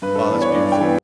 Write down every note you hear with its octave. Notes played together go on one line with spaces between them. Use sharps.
G2 B4
A4
E3 B3 D4
C#5
G2 D5
G5
E3 B3